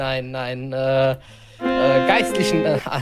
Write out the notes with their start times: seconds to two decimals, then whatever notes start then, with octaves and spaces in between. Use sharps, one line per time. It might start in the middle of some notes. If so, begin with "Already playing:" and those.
1.61 C4 F4
2.31 G#3 C5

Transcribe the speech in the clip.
ein, ein, äh, äh, Geistlichen äh,